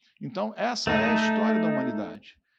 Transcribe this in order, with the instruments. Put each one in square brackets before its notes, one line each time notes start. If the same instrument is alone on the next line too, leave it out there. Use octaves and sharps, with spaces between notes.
[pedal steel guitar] A3 D#4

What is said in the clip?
Então, essa é a história da humanidade.